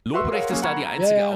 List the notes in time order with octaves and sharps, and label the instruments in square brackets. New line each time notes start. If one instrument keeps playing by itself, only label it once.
[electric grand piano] F#4 B4 E5 C6 C#6 E6
G#4 A#4 C#5 F5 F#5
F#3 A#3 C#4 F#4 G#4
F#5 A#5 B5 C#6 G#6
A#5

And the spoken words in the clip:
Lobrecht ist da die einzige ja, ja.